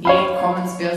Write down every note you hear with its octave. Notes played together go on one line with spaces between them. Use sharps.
C#5 F5 B5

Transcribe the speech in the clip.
geht, Commons wäre